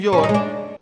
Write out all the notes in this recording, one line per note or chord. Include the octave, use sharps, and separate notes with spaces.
C#4
G3
D#4
G#3
D4